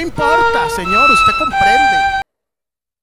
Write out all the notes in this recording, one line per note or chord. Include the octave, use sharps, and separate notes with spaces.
A#4
E6
G5